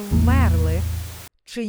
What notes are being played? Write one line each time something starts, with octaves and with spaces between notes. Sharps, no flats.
A1 E2 E3 A#3